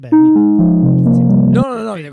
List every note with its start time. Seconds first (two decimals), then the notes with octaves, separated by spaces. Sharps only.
0.12 D#4
0.35 G#3
0.58 F3
0.82 C3
1.05 A#3
1.29 G3